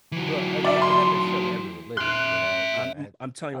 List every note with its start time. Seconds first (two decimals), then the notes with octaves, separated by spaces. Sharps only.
0.12 E3 F#3
0.64 D5 E5
0.82 C6
1.97 E5 C6 F#6